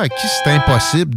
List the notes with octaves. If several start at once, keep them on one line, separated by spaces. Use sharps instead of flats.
C5 G5 G#5
E4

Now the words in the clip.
à qui c'est impossible